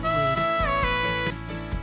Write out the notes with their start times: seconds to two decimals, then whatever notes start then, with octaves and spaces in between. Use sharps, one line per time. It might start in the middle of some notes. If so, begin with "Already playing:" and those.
0.04 E5
0.36 E5
0.67 C#5
0.84 B4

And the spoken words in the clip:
with.